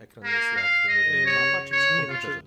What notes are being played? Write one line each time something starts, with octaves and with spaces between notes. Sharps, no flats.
A#3
F5
D#5
C#5
C#5
F4